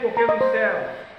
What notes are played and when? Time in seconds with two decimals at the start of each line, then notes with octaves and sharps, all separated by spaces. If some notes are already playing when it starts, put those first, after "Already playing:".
0.17 A#5
0.29 D#5
0.41 C5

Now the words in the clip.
Porque nos céus